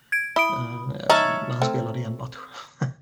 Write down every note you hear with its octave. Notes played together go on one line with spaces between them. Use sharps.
G#6 D7
E4 B5 D#6 D7
D#4 C#5 E5 A5 A#5 F6
A3 C4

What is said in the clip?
Eh, när han spelade i en match.